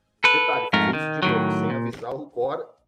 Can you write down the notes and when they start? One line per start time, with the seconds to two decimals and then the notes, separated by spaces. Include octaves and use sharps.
0.24 A4 B4
0.73 F2 G#2 A3 A#4
0.93 D#3
1.23 A2 D#3 F#3
1.70 A#2